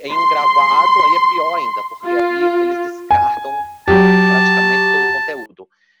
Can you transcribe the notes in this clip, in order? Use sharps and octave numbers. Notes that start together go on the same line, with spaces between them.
C6
F4
G#5
F#3 G4 A5